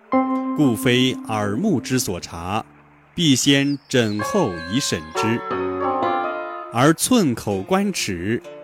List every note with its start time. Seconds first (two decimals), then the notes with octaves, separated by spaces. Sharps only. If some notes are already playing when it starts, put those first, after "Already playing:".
0.12 C4 C6
4.19 C5 C#5 G#5
5.15 F#3 A4 B5
5.51 F#2 C#4 D#6
5.80 C4 D4 C#5
6.02 F4 B5 D6
6.24 D#5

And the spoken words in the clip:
故非耳目之所察，必先诊后以审之。而寸口关尺，